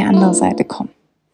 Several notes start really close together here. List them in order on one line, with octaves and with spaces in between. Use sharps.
A3 E4 F4 B4 D4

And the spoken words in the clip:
andere Seite. Komm.